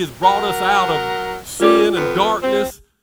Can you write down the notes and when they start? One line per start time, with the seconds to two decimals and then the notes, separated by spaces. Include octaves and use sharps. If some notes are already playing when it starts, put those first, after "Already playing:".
0.23 F#3 A#4 F#5
1.60 G3 A#3 C#4 F4 D5 D6
1.96 F2 B3 B4
2.42 C4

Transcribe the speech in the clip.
has brought us out of sin and darkness,